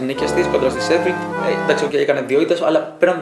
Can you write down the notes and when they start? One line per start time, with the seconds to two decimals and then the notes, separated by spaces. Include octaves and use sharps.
0.16 D2 D3 F3 B4
0.74 G#2 F3 C5
1.31 G2 E3 B4
1.39 A#4
1.46 B4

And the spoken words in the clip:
νίκες της κοντρα στη Sheffield. Ε, εντάξει, okay, έκανε δύο ήττες, αλλά